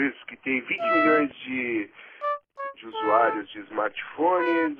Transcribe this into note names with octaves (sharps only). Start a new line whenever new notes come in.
E5
D5
C#5
A4
B4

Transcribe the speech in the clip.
isso, que tem 20 milhões de, de usuários de smartphones,